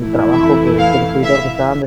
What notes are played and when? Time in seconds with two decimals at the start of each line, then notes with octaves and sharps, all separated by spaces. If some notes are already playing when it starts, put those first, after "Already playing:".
Already playing: F2 E3 A3 E4
0.33 E5
0.78 F5
1.23 E5